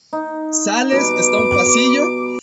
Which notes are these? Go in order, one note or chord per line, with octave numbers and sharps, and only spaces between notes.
D#4
B2 G3 D6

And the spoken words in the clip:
sales, está un pasillo